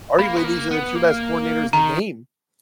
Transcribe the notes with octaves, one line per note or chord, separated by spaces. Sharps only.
A#3 B5
B3
A#3
B3
A#3
D#3 A#5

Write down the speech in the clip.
arguably these are the two best coordinators in the game